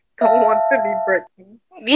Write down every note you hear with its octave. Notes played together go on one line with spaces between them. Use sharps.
E5 F5 A5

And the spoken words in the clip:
don't want to be Britney.